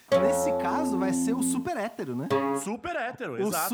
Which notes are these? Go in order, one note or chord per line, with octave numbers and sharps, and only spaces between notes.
F2 C#4
C#3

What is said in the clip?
Nesse caso vai ser o super hétero, né? Super hétero, O exato.